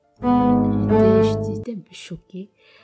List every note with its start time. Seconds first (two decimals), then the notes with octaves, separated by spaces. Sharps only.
0.23 G#1 G#2 B3
0.88 A3